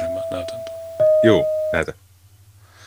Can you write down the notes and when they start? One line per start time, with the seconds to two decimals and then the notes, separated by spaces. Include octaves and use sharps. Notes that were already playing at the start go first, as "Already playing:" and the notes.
Already playing: E5
1.00 D#5